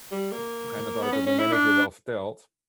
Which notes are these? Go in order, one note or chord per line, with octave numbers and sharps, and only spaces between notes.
G3
A#3
B3
C#4
C#4
E4
D4